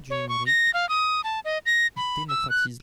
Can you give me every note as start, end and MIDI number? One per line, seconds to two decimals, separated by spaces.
0.10 0.28 73
0.29 0.43 85
0.47 0.71 94
0.74 0.88 77
0.89 1.21 87
1.24 1.40 81
1.45 1.58 75
1.66 1.87 94
1.97 2.23 83
2.29 2.49 88
2.50 2.65 90